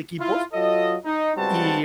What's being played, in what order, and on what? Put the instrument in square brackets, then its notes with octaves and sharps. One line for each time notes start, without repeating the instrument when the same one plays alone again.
[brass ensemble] E4 F4
F#3 F4 A4 D#5
D#4
C#2 G3 C4 F#4 B4 A5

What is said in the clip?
equipos. Y,